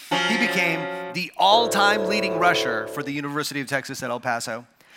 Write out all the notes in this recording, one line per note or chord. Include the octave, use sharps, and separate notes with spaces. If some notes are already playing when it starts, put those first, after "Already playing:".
F3 F#3 C#4
D2 A2